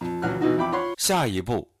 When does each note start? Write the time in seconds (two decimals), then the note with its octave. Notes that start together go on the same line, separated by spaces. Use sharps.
0.01 F2
0.22 C#2 E3 F#3 F#4 F6 F#6
0.41 B2 E3 D#4 F#4
0.57 F2 E4 G5 B5 D6
0.72 F4 C#5 F#5 B5 C6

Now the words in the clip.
下一步。